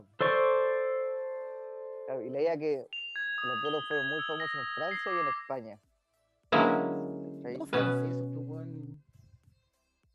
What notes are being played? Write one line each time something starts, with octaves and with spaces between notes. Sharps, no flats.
A4 C5 D5 C#6
F7
G#6
D#6
G7
G#6
E6
A#6
C7
D6
D3 F#3 G#3 A#3 C#4 E4
B2 C#4 B4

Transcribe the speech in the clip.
weón. Claro, y leía que los duelos fueron muy famosos en Francia y en España. ¿Cachai? Los franceses, pues, weón.